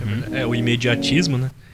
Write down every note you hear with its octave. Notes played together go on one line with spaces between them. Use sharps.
G3 B3 D#4
D3 F#3 A#3 C#4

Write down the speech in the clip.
é verdade. É o imediatismo, né?